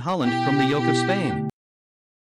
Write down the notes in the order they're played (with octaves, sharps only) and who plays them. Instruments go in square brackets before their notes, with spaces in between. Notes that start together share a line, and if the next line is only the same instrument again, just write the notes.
[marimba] B2 B3 E4 [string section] G4
[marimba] B2 B3 E4 [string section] G4
[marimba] D3 A3